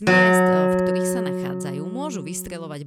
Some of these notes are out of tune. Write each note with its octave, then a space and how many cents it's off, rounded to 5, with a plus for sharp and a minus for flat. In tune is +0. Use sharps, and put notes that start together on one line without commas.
F#3 -15